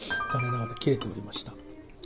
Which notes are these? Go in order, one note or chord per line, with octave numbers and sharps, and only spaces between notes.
G6
D6
D#6
D7
D#6